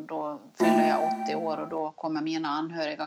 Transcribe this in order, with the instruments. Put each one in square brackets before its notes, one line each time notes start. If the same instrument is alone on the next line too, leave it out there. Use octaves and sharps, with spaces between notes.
[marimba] A3 A#3 [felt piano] E4 [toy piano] F4 D#5 [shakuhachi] G5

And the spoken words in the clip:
då fyller jag 80 år och då kommer mina anhöriga.